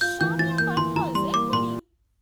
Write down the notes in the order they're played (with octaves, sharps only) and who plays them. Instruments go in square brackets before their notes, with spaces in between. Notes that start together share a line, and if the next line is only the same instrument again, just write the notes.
[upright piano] F4 [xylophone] G6
[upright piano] E3 [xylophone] G6
[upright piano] E3 [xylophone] A6
[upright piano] A#3 [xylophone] G6
[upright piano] E3 [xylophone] C6
[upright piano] E3 [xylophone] A#5
[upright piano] G3 [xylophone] C6
[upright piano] A#3 [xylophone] D6
[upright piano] A#2 [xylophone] C6